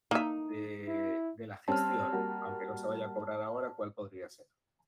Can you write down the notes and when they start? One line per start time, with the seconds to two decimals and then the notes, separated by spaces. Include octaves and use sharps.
0.11 A#3 D#4 E5
0.87 E4
1.68 G3 C4 C#4 A5 F6
2.12 G3 A#3 F#4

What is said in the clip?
de, de la gestión aunque no se vaya a cobrar ahora, ¿cuál podría ser?